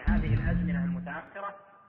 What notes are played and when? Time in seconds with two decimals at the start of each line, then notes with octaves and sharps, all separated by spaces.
0.07 G#3
0.17 D3
0.27 A2
0.37 C3
0.47 F3